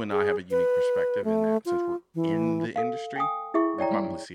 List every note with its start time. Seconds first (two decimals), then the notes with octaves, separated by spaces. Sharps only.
0.12 G#4
0.51 B4
1.24 A3
1.66 F4
2.15 E3
2.76 A4 F5
3.16 G5 G#5 D#6
3.54 E4 G#4 E5 C#6
3.78 C#5 D5 G5 A#5